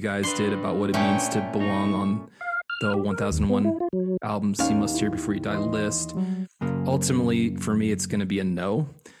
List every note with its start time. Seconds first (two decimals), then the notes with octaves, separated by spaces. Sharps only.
0.23 D4 B4 C6
0.94 A#2 A3 C#4 G5
1.60 D#4 C#6
2.41 F5
2.70 F6
2.94 G4
3.11 A#4
3.31 D#2
3.50 B3
3.64 E4
3.80 F4
3.93 F#3
4.59 D#2 C#4 F5
4.94 E4
5.50 E3 D#5 C6
6.15 F#3 G3
6.61 F#2 C#3 A#3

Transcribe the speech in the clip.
guys did about what it means to belong on the 1001 albums you must hear before you die list. Ultimately, for me, it's going to be a no.